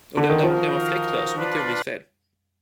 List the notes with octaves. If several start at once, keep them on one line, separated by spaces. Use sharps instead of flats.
D3
D#3
F3 D#4 F#4 A#4 F5
D4 F4 B4 D5 F5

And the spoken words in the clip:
Och den, den den var fläktlös om inte jag minns fel.